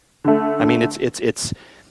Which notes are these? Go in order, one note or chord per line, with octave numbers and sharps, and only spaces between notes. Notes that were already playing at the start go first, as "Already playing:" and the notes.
D3 A3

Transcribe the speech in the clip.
I mean, it's, it's, it's,